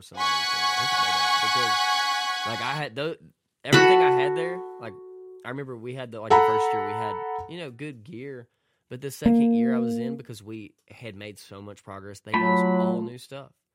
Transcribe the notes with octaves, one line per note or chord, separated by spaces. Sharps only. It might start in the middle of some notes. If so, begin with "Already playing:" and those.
F#5 G#5 C#6 F#6 G#6 B6
F#4 A4 B5
A4 F#5 A#5 B5
A#3
F#3 A3 F4 A5 B5